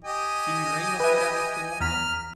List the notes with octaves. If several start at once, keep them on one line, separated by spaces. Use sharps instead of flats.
G4 D#5 G#5
B4 E5
E2 A#5 F6 B6